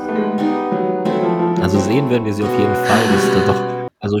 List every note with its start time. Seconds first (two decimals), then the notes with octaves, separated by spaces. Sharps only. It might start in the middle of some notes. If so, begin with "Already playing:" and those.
Already playing: G3 B3 D#4
0.08 A3
0.15 G#3
0.38 G3 B3 D#4
0.72 F#3
1.05 F#3 A3 C4 E4
1.23 F3
1.39 F3
1.57 F#3
1.74 A3 C4 E4
2.42 B2 G#3 C#4 F#4
3.09 B2 G3 G#3 C#4 F#4